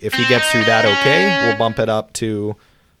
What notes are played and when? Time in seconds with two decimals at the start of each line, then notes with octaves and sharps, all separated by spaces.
0.14 C4
0.38 D#4
0.62 D#4
0.86 C#4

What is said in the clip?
If he gets through that okay, we'll bump it up to